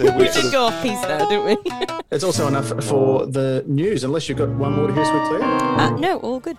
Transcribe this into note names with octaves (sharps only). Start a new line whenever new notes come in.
F#4
E4
F5
E3
B3
F#3
G#4
B3
E4
A#2 A3 E4
G#2
C#2 A#2 C#4
G3
D#4 D5 A#5
C3 D#3 B3 C4 A#4 C5 C#5
A#2 D3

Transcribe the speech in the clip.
Uh, we we've sort did of- go off piece there, didn't we? It's also enough for the news, unless you've got one more to hear us with, Claire. uh, no, all good.